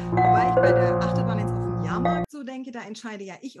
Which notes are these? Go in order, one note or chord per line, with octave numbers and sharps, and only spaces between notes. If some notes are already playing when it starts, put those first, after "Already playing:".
Already playing: A#1
A#2 F#5
F5
A#2
C5
A#2 C#5
A#1
A#1
A#1
A#1
A#1
F5